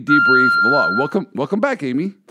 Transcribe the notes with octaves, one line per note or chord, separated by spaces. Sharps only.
F6